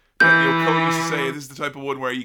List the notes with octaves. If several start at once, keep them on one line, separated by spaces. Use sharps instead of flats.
E3 G6